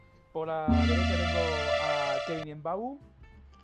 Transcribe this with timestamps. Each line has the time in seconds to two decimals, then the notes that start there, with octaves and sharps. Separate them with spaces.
0.68 E2 A#3 C4 D5 E5 F5